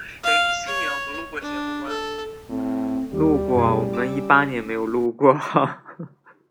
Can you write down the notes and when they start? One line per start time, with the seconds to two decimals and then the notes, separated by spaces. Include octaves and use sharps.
0.23 F5
0.66 C#5
1.41 D4
1.88 A4
2.49 A2 C4
3.13 D#2 G3 G4
3.55 F#2 B2 C#4 G#4
3.93 D6 E6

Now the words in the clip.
哎，一七年我们录过节目吗？录过，我们一八年没有录过。